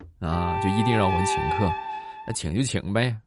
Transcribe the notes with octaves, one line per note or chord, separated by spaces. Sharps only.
G4 A5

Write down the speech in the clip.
啊，就一定让我请客，那请就请呗。